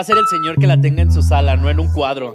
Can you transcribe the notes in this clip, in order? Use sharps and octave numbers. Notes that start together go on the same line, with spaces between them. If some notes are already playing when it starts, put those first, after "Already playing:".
E6
C#3
E2